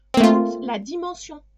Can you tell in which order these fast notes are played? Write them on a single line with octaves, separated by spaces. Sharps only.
C4 A#3 A3 F4